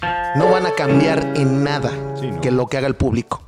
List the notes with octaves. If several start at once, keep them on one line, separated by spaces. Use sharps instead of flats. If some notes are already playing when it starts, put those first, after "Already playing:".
F3
A4 C#5 D5
C#3 E3 G3 C#4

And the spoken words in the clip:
no van a cambiar en nada Sí, no. que lo que haga el público.